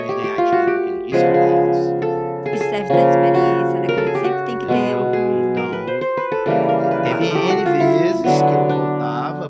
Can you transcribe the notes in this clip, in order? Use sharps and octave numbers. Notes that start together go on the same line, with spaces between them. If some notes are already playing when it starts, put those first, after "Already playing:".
Already playing: A3 C#5 D#5
G4
G4
F4
F#4
G4
C#3 F3 G#3 B3 G#4
G#4
A4
G#4
A4
G#4
C#3 F3 A#3
F#4
A#4
A4
G#4
G4
F#4
B2 G#3 B3
G#4
A#4
B4
C5
C5
B4
A4
C#3 E3 G3 A#3 A4
A#4
B4
A#4
A4
G4
F#4
F4
E4
D3 F#3 B3
D4